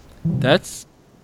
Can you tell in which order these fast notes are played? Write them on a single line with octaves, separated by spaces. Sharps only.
E3 G3 C3 D#3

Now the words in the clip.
That's